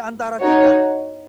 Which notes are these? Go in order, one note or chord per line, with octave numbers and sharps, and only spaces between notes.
D#4 F#4 C#5